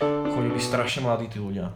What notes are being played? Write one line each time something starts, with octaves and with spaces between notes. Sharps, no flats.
D3 A4 D5
D4
B2